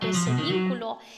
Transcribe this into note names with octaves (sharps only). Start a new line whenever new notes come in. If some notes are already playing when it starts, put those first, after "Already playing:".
F#3
F3
B2
D#3
F#3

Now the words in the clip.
que ese vínculo